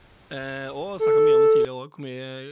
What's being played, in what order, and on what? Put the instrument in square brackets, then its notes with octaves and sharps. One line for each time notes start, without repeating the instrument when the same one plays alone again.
[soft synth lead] A4